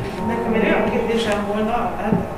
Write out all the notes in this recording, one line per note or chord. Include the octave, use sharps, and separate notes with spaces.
F#3
B3
A#3
A3
G#3
G3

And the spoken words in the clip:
Nekem egy olyan kérdésem volna, hát